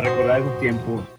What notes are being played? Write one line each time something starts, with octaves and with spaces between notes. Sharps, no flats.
F#4 C5 D#5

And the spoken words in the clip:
recordar esos tiempos.